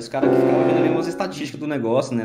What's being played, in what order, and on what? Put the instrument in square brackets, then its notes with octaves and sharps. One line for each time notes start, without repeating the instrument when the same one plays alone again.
[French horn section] D2 G3 F4 [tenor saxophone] C3 [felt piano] C#4 F#4 B4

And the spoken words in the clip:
Os caras que ficavam vendo ali umas estatísticas do negócio, né?